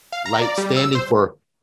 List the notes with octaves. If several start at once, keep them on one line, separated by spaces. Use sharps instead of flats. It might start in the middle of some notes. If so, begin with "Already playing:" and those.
F5
A#5
D5
G3
E6
C5